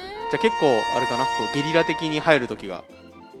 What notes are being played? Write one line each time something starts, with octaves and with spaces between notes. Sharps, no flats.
F4 A#4 A#5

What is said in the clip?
じゃあ結構あれかな？こうゲリラ的に入る時が